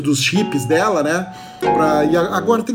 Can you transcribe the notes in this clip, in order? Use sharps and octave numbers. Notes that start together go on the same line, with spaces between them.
F#3 G#5
F#5 A5
G1 F3 F4 F#4 A#4 C5 F5 G#5
G2